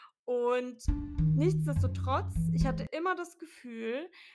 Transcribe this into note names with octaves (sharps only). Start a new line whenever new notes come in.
D4
D#3
F#2
E3
G#3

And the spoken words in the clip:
und nichtsdestotrotz, ich hatte immer das Gefühl,